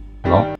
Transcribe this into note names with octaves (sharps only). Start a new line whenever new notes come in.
G2 D#3 G3 G5
G5